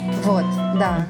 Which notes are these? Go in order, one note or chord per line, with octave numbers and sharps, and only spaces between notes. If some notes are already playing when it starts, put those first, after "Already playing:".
Already playing: B2 F#3 B3 E4
B4
C5
E5
D5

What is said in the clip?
Вот, да.